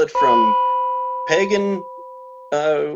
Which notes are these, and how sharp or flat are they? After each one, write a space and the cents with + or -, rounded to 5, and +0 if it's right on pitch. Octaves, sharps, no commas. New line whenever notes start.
C5 -15 B5 -5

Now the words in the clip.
it from pagan uh,